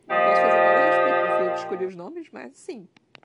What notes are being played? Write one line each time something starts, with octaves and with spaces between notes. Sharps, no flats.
A#2 F3 G4 D#5